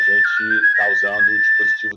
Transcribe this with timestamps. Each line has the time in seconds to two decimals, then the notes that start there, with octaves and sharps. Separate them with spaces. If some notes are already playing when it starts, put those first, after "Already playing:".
Already playing: A6
0.24 F6
0.37 F#6
0.50 G6
0.62 G#6
0.75 A#6
0.80 A6
1.11 A6
1.19 G#6
1.27 A6